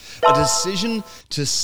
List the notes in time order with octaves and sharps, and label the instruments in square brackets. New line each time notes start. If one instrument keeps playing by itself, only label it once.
[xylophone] B4 E5 A5 C6 E6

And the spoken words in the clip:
A decision to,